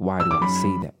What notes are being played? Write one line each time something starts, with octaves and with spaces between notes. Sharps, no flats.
E6
D6
F#2 B5